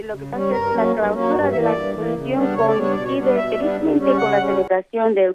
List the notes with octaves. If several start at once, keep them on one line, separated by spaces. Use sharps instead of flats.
C#3
G3 C#4
G2 A#4
F#3 A#3 C#4
G2
F#3 A#3 C#4
G2 F#4
G4
E3 A#3 E5
D5
G2
E3 A#3
C#3
G3 B3 D4
C#3 C#5
D5
G3 B3 D4 C#5
B2 D5
C#5
G3 B3 D4
B2 E5
G3 B3 D4
C#3
G3 C#4
C#3 F#5
G3 C#4